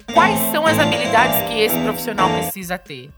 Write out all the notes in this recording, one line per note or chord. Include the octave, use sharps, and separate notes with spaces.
A#3
A2 E3 A3 C4
A2 E3 C4 E4
D4 F4
A#3 D4
C4 E4
G2 E3 A#3 D4
E2 E3
F2 E3 A#3 D4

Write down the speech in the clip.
Quais são as habilidades que esse profissional precisa ter?